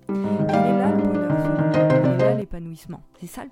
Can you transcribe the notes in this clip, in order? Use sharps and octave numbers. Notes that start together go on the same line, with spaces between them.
G3
G#2
D#3
G5
G3 D5 F5
G3
G#2
D4
D4
D#3
D4
D#3
D#3 C5 D#5
C3 C5
C3 D5
G#3 C5 D#5